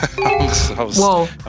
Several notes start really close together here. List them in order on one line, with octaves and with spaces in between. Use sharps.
G4 G#5 G5 G#4 F5